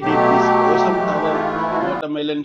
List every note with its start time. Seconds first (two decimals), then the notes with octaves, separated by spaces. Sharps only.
0.01 B2 F#3 A3 G4
0.89 G#2 E3 A3
1.22 E4
1.32 F4
1.55 E4
1.71 F#4
1.77 C#3 E3 G3 B3 F4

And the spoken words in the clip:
did this awesome Mhm. cover, Watermelon